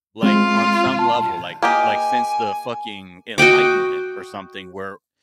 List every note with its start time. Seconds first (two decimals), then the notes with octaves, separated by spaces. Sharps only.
0.23 G#3 C4 F4
0.99 A5
1.62 A#3 G4 D#5 G#5
3.38 F#4 D#5 G5 D6